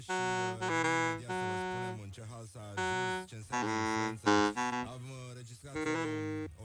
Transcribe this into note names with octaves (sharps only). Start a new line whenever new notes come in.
F#3
F#3
E3
E3
F#3
F#3
B2
G#2
A2
G#2
B2
B2
D#3
D#3
E3
D#3